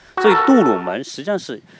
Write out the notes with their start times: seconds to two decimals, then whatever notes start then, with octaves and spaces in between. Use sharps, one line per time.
0.17 F#4
0.24 A#4
0.31 A4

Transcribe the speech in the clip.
所以杜鲁门实际上是